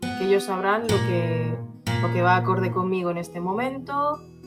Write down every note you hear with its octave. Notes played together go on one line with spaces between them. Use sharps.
B3
A#2
A#2